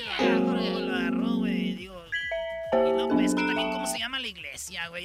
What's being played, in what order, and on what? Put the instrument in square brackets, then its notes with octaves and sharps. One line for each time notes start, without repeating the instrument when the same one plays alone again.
[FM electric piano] F#3 G#3 A#3 C4 G#4
[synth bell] G#6 B6 F#7 G7
E5
A#3 G4 C5 E5 G#5 A5
F#3 B3 D4 A4
A#5 B5 F#6 D7 E7
E5 G5 A5